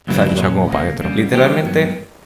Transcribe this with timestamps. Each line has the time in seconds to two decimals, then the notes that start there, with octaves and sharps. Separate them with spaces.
0.07 D2 C#3 F#3 A#3 E4
0.39 A#2 F#3 C#4
0.70 C#2 B2 A#3
1.02 E2 C#3 G3 A#3 D4
1.33 E3 G3 A#3 D4 G4
1.65 G2 F#3 B3